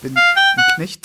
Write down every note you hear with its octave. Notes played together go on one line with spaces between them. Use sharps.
F5
G5
F#5